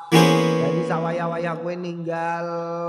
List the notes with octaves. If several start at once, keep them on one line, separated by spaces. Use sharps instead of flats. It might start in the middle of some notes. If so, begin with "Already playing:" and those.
E3 A#3 B3 C#4 G#4 C5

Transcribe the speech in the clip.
Dadi sawaya-waya kowe ninggal